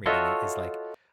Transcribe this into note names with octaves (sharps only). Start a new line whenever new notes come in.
F4 F#4 A4 C#5 D#5 E5